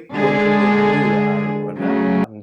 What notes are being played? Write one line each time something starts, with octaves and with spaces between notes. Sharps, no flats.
D3 G#3 D4 G#4
C#3 F#3 A3